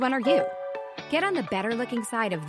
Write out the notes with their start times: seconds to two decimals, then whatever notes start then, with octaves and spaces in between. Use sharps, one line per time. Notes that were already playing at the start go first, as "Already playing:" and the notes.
0.23 C#5 F#5 D6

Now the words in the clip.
one are you? Get on the better looking side of